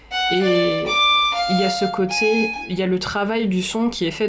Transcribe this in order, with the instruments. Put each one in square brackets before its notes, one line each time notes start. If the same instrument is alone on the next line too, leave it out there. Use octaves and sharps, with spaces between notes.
[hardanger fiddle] F#5
D5
D6
F5
G#5